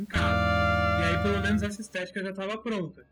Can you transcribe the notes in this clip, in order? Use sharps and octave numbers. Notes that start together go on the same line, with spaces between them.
E2 G#2 D5 F5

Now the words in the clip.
em casa. E aí, pelo menos, essa estética já estava pronta.